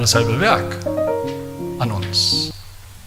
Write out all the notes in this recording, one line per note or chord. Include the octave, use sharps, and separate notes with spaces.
C#3 A#4
F3 C5
D#4 C#5
D#5
A#4 C#5
C#3
F3
F3
D#3